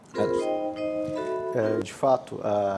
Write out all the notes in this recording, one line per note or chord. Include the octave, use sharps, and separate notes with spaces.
C4 F4 G#4 A#4 C5 B5
D#4 C5 D#5 G5
D#4 C5 D#5
F#4 A4 E5 B5
C4 D#4 F4 A#4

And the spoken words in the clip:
Ederson. É, de fato,